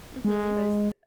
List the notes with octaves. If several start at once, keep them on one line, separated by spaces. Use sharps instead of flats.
G#3